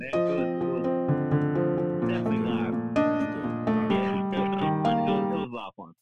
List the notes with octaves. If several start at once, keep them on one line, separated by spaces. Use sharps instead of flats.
F3 D#5
C4
F3
C4
D3
D3
F3
F3
A#2
A3
A#2
A#2
D4 D#5
D4
A#2
A3
G3
G3
G3
D#3
A#3 F5
G3